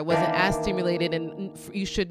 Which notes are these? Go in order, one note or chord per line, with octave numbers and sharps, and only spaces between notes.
D#3 E3 A#3 D4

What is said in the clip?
wasn't as stimulated. And you should